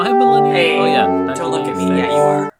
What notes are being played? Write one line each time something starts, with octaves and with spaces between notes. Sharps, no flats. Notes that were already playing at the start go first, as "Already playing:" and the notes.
Already playing: G4
D3
G3 B3
F#2 A4
D3 G3
F#2
D3 G3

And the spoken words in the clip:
I a millennial? Hey, oh yeah. Don't look at me. Yeah, you are.